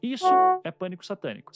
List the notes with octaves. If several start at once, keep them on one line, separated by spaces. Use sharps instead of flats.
A2 F#4